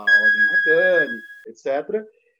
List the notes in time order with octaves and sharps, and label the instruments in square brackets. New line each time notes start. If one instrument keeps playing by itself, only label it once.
[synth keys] G#6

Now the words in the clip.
ordem Haqqani, etc.